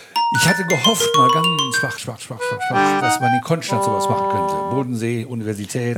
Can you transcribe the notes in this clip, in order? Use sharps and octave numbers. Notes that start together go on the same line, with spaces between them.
A#5
F#6
A6
C7
C6
A#4
C#6
B5
F7
C6
G6
B4
F#5
D3 G3 G5
D#4 F#5
G5
G3